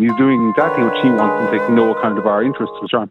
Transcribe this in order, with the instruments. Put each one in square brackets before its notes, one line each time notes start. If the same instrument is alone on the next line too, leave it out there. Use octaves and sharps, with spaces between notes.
[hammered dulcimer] F4
[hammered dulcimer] D3 D#3 C#5 [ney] B4
[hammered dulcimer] G#3